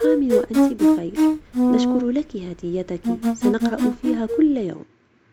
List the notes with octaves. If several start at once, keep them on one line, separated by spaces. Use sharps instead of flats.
A#4
B4
B4
C#4
D#4
D#4
B3
A#3
A#3
B3
A#3
B3
D#4
A#4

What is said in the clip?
عام وأنت بخير. نشكر لك هديتك. سنقرأ فيها كل يوم.